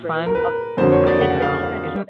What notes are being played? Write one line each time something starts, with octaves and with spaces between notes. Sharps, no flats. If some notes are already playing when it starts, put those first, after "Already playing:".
Already playing: A#2
A#4
B4
F2 D3 F#3 A#3 C5
C#5
D5
F#5
F5
F5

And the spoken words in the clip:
fun? Of, I it, know. It's, it's, isn't...